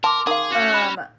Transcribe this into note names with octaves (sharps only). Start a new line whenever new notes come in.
A#4 A5 C6 D6
D#3 G#4 F5
C#4 F#4
B5 E7